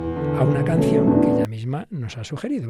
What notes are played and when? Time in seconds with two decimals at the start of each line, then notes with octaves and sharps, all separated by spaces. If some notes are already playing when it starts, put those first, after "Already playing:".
Already playing: E2 B3
0.16 D3
0.47 E1
0.76 F#3 A3 C#4
1.07 E2 B3 D4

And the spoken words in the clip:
a una canción que ella misma nos ha sugerido.